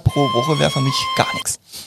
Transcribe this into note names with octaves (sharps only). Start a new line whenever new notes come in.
C6
C#6
C6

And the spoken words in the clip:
pro Woche wäre für mich gar nichts.